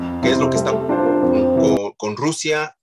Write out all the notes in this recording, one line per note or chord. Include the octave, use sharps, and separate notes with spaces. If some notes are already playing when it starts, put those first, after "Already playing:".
Already playing: F2
C3 G3 C4 E4
G3 A3
A3
G3 D4 F4 C5
A#3
F2 C4
C3 E3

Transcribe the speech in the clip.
¿Qué es lo que está con, con Rusia?